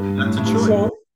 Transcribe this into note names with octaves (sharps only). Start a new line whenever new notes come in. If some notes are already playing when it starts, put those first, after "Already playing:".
Already playing: G2
A2
A2
G2
A2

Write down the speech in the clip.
And that's a choice. So